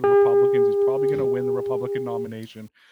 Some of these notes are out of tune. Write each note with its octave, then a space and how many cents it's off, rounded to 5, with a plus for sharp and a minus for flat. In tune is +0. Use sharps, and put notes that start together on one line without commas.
G4 +45